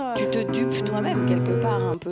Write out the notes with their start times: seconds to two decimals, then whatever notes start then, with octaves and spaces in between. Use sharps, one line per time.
0.15 C3 C5
0.48 C3
0.81 G#3
1.14 B2
1.47 A#3